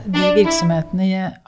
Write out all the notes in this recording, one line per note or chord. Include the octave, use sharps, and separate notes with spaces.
D4
E4